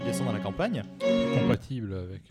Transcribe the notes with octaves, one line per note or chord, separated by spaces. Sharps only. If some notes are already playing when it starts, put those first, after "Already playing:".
Already playing: C3 F#3 C#4 C#5
C#3 F#3 A#3 F4 C#5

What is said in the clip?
descendre à la campagne. Plus compatible avec.